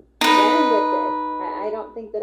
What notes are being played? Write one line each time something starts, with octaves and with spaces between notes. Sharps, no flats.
D#4 B4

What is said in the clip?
ran with it. I, don't think that